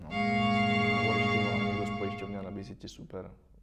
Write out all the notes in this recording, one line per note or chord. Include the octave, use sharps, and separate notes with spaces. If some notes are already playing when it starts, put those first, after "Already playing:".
G2 A#2 G#3 G#4 F5 C#6